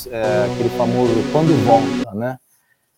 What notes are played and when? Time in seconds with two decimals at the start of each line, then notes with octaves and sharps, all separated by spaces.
0.23 B2 F#3 B3
1.05 C#3 F#3 B3
1.47 C#3 C#4